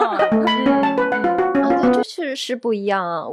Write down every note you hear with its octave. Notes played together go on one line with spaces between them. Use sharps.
D#5
A3
B5
C#4
A5
B4
F#5
F4
F#4
C#4
F4
B3